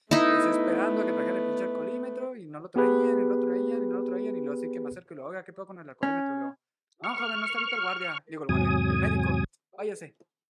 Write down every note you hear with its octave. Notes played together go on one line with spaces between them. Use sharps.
A3 B3 D#4 E4
B3 G4 G#4 B4
C#4
C#6 F6
E2 G#2 C3 F#3 G#5 D#6